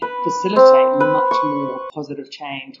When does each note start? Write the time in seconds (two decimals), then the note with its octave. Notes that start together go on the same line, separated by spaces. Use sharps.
0.02 B4
0.56 C4
1.00 B4
1.31 C#6